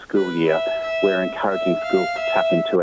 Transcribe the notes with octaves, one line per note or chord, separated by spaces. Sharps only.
B4
E5
E5
E5
F5
E5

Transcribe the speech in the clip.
school year, we're encouraging schools to tap into